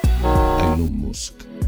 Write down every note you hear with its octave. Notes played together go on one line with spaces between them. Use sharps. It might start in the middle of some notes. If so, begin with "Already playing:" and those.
D#3 F#3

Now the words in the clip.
Elon Musk.